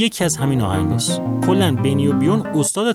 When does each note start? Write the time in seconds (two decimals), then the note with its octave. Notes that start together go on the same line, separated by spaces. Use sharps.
0.22 D#2
0.39 D#3 A#3
0.56 D#2
0.73 D#3 A#3
0.91 A#2
1.07 F3 C4 D#4
1.26 A#2
1.42 F3 C4 D#4
1.60 G#2
1.77 G3 C4
1.94 G#2
2.11 G3 C4
2.28 D3
2.45 G#3 D4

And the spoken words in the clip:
یکی از همین آهنگاست. کلا بنی و بیورن استاد